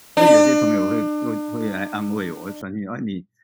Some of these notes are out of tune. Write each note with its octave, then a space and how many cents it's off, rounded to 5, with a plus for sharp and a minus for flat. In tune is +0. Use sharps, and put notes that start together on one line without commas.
D4 +35